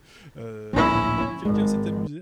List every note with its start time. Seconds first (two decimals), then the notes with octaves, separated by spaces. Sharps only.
0.73 D1 A#1 C#4 E4
1.45 G#1 G#3